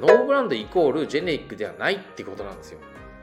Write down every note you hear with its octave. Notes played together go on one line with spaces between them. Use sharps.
A4 B4 C#5 D#5 B5 G#6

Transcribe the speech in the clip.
ノーブランドイコールジェネリックではないってことなんですよ。